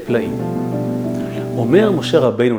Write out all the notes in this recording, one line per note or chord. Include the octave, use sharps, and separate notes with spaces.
G3 A3 A4
B2
F3 G3 F4
B2
G3 D4
B2
G3 E4
B2
G3 E4
B2
G3
B2
G3